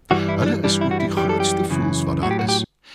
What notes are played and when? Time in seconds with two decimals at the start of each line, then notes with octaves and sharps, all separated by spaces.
0.11 G2 E3 G3 F#4
0.29 E4
0.42 C#4
0.46 D4
0.64 G2 E3 G3 D4
0.81 E4
0.91 F#4
1.00 E4
1.17 F#2 E3 G3 G4
1.29 A4
1.40 G4
1.70 F#2 C#3 E3
2.22 F#3 F#4
2.26 A2 G4
2.39 F#4
2.49 G4